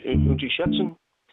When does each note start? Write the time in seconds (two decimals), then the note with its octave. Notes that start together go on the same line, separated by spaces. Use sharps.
0.12 E2 D3 A3 D4
0.66 E3 A3 D4